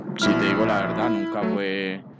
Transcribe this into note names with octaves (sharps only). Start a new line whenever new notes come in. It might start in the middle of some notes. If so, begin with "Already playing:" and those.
A#1 B2 E4 F6
E4
F#3 A3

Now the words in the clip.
si te digo la verdad, nunca fue